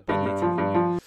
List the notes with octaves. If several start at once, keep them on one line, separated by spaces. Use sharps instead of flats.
G2
G2
F3
G2
F3